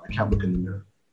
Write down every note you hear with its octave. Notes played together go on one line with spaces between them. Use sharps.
G#2
G2
G2